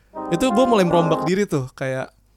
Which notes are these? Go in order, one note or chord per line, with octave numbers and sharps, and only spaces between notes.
G#2 G3 C4 D#4
F4
F2 D#3 G#3 C4 D4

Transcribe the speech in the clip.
itu gue mulai merombak diri tuh kayak